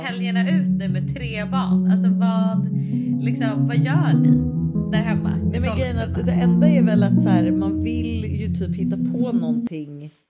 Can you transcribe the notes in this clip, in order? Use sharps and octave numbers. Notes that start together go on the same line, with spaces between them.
F#3
F#3
D3
C#2
C#3
C#2
F#3
F#3
F#3
G#3
G#3
F3
C#3
C#3
B3
C#3
C#4
C#3
D#3
D#3
B3
D#2
E3
G#3
E3
F2
F2
C2
C2
C2
F3
F3
A#3
F#3
B2
D#4
F2
F2
F2
F2
C#3
F3
E3
B3
B3
A#3
A#3